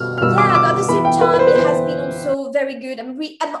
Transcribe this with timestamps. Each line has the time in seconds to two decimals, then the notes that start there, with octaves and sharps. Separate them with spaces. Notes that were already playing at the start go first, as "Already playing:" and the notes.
Already playing: B2 G3 B3 F6
0.18 F6
0.21 B2 G3 B3 E6
0.38 D6
0.49 E6
0.55 D6
0.89 E3 B3 B5
1.05 G5
1.21 B4
1.34 B4
1.39 C5
1.47 B4
1.55 E3 B3 C5